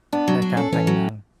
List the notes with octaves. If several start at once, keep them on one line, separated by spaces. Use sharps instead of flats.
B3 D4
F#3
D4
C#4 A4
E3 C#4
F#3